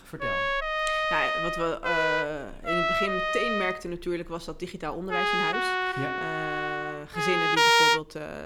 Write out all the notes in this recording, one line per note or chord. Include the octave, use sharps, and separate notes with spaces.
C#5
D#5
B4
E5
D#5
G#4
F#4
F#4
G#4
A#4